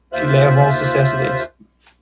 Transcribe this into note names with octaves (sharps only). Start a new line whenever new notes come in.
D#2 F4 C5 E5 F#6